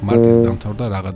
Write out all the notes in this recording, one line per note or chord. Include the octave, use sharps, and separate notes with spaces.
A#2